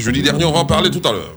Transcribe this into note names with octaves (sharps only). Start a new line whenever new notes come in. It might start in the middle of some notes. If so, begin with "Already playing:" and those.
D#2 B3
F#3
C#3
G#3
D#2 D#3
C#3 F#3
D#2 G#3
C#3